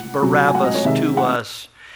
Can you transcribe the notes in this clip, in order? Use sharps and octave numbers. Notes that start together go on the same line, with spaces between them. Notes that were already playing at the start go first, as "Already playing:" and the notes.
Already playing: F#5
C3 F#3 C4
G#5
F#5
D#5
C#5
C3 D#3 G#3 E5
F#5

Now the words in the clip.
Barabbas to us.